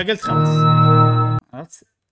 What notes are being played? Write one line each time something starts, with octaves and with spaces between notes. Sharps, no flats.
A#2 D#3 E6